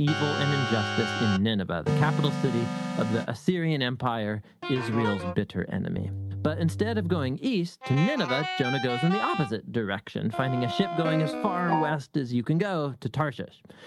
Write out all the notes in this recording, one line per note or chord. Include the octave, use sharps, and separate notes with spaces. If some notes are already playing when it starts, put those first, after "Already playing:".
G#2 F#4 C#5 F#5 G5 F6
D3 F3 G3 B3
F4
A2
C#3
A#4
F3
G2
C4
C4
F3
B3
F#4
G5
F#4
G4
F4
C4 D#4
B3
C#5 G5 A#5